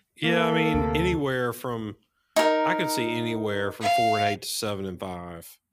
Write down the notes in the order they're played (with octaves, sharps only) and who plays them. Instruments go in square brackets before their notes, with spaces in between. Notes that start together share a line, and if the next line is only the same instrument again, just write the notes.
[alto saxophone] A#3 [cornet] A4
[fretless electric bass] D2 C3
[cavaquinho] D#4 A#4
[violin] F5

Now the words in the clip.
Yeah, I mean anywhere from I could see anywhere from four and eight to seven and five.